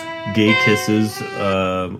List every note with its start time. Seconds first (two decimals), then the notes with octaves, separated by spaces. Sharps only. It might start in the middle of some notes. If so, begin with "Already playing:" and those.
Already playing: E4
0.47 F#4 C5
1.11 G4